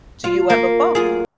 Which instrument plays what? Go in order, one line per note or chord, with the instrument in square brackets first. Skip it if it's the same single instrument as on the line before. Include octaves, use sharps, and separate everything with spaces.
[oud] F4
[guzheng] A#3
[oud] F#2 F4 G#4